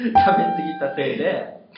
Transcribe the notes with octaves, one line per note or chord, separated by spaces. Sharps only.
G5